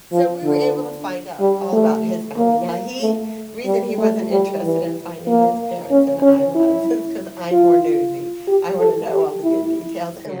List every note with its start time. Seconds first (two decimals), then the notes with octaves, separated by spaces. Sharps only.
0.12 F3
0.44 D3
1.40 G3
1.73 A3
2.37 A#3
3.01 A3
3.66 G3
3.98 A3
4.30 G3
4.62 E3
5.27 A#3
5.91 C#4
6.22 C#4
6.55 E4
7.51 F4
8.47 G4
8.80 A4
9.12 G4
9.43 E4